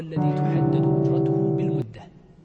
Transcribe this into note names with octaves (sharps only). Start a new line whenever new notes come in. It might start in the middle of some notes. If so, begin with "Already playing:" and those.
D3 F#3
E3 G3
C3
D3
E3
F#3
E3 G3